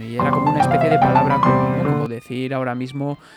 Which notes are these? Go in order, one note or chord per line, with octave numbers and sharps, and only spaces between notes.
E2 C3 G3 C4 C6
C6
A5
E2 C3 G3 C4 G5
F5
E5
F5
E2 C3 G3 C4 G5
A5
B5
E2 C3 G3 C4 C6
D3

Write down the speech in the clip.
y era como una especie de palabra común, ¿no? Como decir ahora mismo